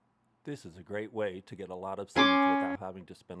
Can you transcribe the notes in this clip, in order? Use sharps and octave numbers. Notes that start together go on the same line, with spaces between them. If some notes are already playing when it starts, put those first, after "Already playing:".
C#4 G#5 C6 D6